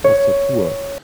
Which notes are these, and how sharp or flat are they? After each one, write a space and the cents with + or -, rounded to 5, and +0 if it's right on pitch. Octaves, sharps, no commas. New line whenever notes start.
C#5 +5